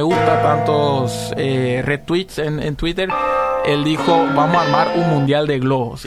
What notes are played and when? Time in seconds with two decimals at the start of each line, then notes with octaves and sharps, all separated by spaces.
0.11 A2 E3 A#3
3.10 G2 C4 A5 D6 D#6
3.99 G#3 C#4 A4 A#4
4.26 F#2 C3 D#3
4.54 A3 C4 A4 A5
4.88 B3 F4